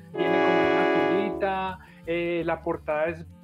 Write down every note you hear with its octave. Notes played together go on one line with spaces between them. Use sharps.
C#4 E4 F#4 G#4 D5